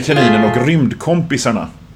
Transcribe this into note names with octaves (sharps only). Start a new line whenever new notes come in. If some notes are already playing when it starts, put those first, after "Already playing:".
A3 F4 G#4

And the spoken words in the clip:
kaninen och rymdkompisarna